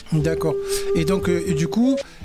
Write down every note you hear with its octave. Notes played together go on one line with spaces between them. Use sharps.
G4
C#5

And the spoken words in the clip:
D'accord. Et donc, euh, et du coup,